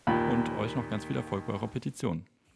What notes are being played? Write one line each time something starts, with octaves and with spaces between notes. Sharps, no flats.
D#2 A#2 B5